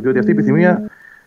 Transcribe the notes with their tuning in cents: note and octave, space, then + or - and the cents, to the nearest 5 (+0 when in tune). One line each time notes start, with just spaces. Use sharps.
G#3 +30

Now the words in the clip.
Διότι αυτή η επιθυμία